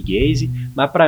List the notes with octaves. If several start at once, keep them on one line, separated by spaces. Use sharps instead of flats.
B2
C#3
B2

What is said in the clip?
gaze, mas para